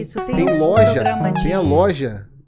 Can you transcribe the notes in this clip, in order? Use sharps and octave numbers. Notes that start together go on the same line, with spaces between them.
F#4
D#3 F#3
D#5
G#2 E5
F#5
D#3 F#3
G#5
F#2